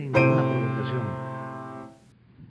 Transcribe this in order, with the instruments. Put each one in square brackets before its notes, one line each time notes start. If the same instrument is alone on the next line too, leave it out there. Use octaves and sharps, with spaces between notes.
[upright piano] A2 C3 C5 C6 D7 D#7